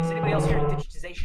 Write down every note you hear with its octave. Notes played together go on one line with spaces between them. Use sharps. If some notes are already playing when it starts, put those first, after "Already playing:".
Already playing: E3
D3